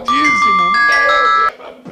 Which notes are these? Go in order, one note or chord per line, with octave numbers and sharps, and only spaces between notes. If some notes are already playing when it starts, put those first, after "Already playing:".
D6
C7
D6
D6
G#6
B6
E6
E6